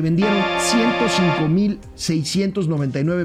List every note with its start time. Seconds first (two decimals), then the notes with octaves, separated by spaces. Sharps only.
0.22 F3 C#4 F4 D5 D#5 A5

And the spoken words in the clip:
vendieron 105.699